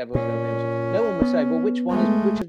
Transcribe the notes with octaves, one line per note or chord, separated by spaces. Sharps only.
A#2 C#4
B3
G#3 A3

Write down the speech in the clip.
everyone's going to think, no one would say, well, which one is, which of